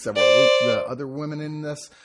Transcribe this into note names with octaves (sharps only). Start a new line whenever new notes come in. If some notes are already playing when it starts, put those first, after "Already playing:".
C5 D5